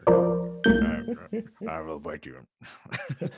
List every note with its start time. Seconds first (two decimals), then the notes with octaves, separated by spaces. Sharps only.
0.07 C#2 F3 A#4 C5 D5
0.64 C2 A2 A#3 G6